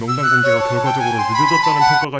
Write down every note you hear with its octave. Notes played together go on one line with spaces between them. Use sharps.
E6
F#6
C#5
A5
G5
G#5
C6
B5
B5
A5
F#5